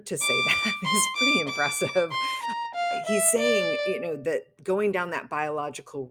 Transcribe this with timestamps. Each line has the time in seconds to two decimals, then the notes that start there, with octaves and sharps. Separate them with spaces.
0.21 D6
0.85 C6
1.17 D6
1.48 D6
2.12 C6
2.43 A#5
2.75 F5
3.06 E5
3.38 D5